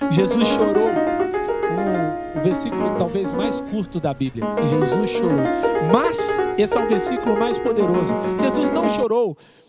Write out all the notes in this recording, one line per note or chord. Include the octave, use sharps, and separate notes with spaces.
C#4
B3
A#3
G#3
C#4
D#4
F#4
F4
D#4
F4
F#4
G#4
A#4
G#4
F4
D#4
F4
D#4
C#4
F#3
G#3
A#3
C#4
B3
C#4
G#3
A#3
B3
F#4
A#4
A#3
B3
C#4
D#4
F4
A#4
G#4
A#4
A#4
G#4
G#4
F#4
A#4
G#4
F#4
F4
G#4
A#4
G#4
F#4
A#3
G#3
F#3
G#3
F#3
G#3
B3
C#4
A#3
G#3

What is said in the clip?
Jesus chorou. Um, o versículo talvez mais curto da Bíblia. Jesus chorou. Mas esse é o versículo mais poderoso. Jesus não chorou